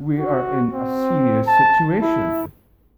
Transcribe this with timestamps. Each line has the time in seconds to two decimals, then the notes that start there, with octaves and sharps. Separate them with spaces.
0.19 F#4
0.73 C4
1.47 A5
2.02 E4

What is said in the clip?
we are in a serious situation.